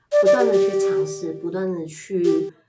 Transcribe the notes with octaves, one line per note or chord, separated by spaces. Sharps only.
D5
D5
G4
G4
G4